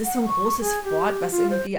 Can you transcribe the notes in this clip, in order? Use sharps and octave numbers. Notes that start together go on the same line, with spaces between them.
F#5
C#6
G#4
G4
F4
C5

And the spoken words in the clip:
ist so ein großes Wort, was irgendwie